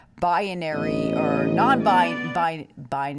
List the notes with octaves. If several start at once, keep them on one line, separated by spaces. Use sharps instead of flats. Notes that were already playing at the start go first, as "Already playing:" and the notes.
A1 B3 D#5
B3 D5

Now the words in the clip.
binary or non-binary